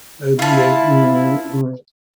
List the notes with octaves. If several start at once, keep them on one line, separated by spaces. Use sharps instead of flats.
E4 F4 A5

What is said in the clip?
y, y,